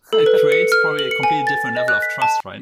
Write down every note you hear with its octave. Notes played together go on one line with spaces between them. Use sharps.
A4
B4
C#7
F6
F#7
C#7
G#5
A6
D#5
F#6
B6
A5